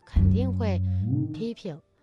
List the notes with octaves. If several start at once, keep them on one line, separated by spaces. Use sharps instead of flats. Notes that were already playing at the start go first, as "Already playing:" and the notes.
F#2
D#3